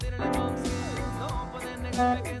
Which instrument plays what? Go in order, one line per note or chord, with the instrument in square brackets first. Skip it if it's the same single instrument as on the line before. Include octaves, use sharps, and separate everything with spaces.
[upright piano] C3 F3 B3 D4 G4
[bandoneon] B3